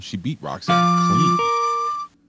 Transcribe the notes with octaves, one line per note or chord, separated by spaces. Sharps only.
F3 F4 F5 D6
A#4